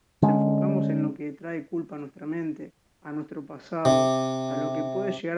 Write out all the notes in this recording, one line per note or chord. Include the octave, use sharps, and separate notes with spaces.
D3 G#3 C#4
C3